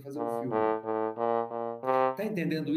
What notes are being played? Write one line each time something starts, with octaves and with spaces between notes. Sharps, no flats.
A#2
A2
A2
A#2
A#2
C3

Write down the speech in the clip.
fazer um filme. Tá entendendo